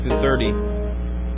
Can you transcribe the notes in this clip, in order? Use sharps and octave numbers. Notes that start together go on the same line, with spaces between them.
D#3 G#3 D#4
G#3